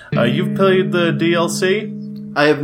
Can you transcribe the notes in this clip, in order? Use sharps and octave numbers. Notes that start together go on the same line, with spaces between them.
D3 G#3